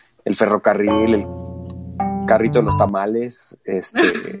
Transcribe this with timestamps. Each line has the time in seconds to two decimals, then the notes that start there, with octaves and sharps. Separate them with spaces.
0.87 B1 F2 F4 C#5 A5 C#6
2.00 G3 G5
2.46 D3
2.68 G2 B5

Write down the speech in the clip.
el ferrocarril, el carrito de los tamales, este,